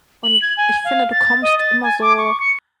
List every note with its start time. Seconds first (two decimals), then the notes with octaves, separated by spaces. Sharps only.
0.24 F#7
0.42 G#6
0.57 G#5
0.85 F5
1.11 A6
1.42 D#5
1.59 A6
1.83 G#5
2.02 D6
2.18 C#6
2.40 C#7